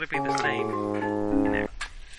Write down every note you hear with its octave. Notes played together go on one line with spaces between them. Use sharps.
C#3 G#4 G#5
G#4 G#5
A2 F#4 F#5
G#4
G#2 F#4
G#2 D#4
C#4
D#4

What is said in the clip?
to be the same. You know,